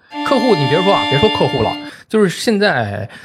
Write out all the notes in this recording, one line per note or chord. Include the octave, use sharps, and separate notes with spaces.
D4 F5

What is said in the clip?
客户，你别说啊，别说客户了，就是现在